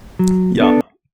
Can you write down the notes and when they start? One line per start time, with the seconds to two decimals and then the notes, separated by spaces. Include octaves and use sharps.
0.19 F#3
0.60 B3 D4 A4